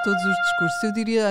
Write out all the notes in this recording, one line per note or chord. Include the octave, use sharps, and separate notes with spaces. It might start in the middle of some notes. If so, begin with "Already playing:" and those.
Already playing: F5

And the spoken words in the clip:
todos os discursos. Eu diria